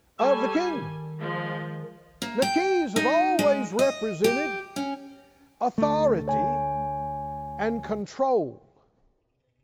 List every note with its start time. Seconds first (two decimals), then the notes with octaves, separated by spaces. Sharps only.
0.19 G3 A4 G#5 A5 C#6
0.74 D#3
1.20 F3 G#3
2.22 A#3
2.42 G5
2.96 D#4
3.39 G#3
3.79 D#5
4.24 G4
4.76 C#4
5.78 D2 A3
6.28 C#5 G#5